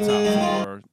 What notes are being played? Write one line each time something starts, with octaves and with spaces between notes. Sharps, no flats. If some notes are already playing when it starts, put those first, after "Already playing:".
Already playing: G#2
G#4
D#3 G3 D#4
F4